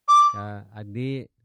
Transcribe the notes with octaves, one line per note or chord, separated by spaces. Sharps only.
D6